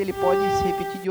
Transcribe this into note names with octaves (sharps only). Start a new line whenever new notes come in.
G4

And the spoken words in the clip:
ele pode se repetir de